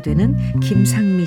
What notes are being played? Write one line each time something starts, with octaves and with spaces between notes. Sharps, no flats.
D2
B1
C3
B2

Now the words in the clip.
되는 김상미